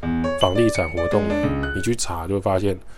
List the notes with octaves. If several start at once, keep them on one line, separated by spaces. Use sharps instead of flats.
E2
C#5
F#7
D5
C#7
D5
G#3
D4
C#2
F#6